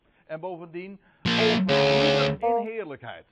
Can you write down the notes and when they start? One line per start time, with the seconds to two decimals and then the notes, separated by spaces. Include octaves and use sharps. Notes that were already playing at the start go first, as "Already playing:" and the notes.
1.26 F3 A#3
1.69 D2 C#3
2.42 A#3